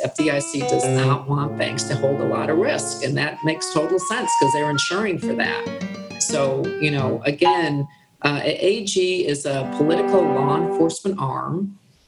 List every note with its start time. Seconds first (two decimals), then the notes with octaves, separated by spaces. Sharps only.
0.19 E4
0.61 B3
0.83 C3
1.36 A2 C#3 F4
3.36 A#5
3.53 F#4
3.99 C#6
4.22 A#5
4.74 F6
5.22 A#3
5.45 A#4
5.66 C#4
5.81 G3
5.94 D5
6.10 G#5
6.29 A#3
6.45 D#2
6.64 G4
6.87 G5
6.99 A2
7.45 G#5 B5
9.58 G3 B3
9.87 G4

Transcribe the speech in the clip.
FDIC does not want banks to hold a lot of risk. And that makes total sense because they're insuring for that. So, you know, again, uh, AG is a political law enforcement arm